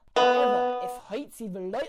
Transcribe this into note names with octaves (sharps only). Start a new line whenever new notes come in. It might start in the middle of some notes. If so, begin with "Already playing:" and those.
B3